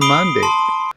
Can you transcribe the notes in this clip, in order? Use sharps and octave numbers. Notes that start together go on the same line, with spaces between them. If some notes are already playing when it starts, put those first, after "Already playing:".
B5 D#6 C7 D7 G7
A5 C6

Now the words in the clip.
mandate?